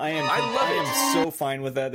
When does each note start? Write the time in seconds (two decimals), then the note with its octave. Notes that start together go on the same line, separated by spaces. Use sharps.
0.13 D5 A#5 B5 D#6
0.50 C#5 D5 A5 B5
0.87 C#4 D#4 C#5 G5 A#5 C6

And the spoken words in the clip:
I am. I love I am it. so fine with that.